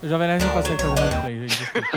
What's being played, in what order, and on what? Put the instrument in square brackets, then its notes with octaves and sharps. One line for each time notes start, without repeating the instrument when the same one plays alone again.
[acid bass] D2 [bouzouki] F3 D4 A#4
[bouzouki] F#3
[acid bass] B1 [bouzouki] C#5
[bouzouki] F#3 D4 D#4
[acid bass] D#2 [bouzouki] C4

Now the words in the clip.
O Jovem Nerd não consegue fazer roleplay, gente.